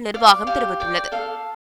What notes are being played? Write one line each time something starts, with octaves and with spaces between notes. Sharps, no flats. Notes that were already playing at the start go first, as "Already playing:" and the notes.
D5 F5
G4 F5
D5 G5
A4 F5